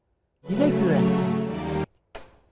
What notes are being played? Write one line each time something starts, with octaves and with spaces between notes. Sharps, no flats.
C#3 F#3 A3 B4
C#5
D#2 D#3 G3 A#3 D5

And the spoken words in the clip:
Yine güvensiz bir meslek.